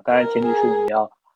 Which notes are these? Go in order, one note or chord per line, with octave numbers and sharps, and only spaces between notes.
A#4
G#4